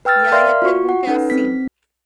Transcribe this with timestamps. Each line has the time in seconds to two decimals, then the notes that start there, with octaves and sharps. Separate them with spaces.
0.05 B4 G5 E6 F6 A6
0.32 A#4 D5 E5 F5 C6 F6
0.62 F4 F#4 C#6
0.89 F#5
1.07 C#4 D#4 A4 B4
1.30 C4 B6